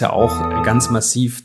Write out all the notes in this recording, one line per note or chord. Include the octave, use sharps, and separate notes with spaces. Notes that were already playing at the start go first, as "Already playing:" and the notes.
E2 A4 D#6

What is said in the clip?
ja auch ganz massiv,